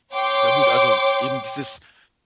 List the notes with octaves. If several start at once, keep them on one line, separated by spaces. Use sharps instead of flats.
C#5 G5 C6 D6